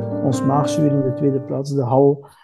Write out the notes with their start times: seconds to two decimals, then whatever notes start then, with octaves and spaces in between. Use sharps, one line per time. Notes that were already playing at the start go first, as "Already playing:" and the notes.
Already playing: A2 G3 A#3
0.11 D4
0.33 C4
0.53 D4